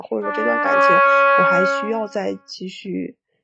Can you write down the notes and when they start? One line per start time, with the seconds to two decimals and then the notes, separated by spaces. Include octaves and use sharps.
0.23 D4
0.65 C#4